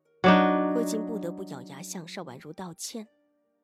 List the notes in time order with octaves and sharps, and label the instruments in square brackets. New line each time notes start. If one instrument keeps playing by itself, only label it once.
[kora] F#3 D4 D#4